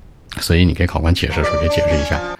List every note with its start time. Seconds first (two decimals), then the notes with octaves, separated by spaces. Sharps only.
1.30 F2
1.44 D5
1.69 D4
1.90 C#4
2.12 F3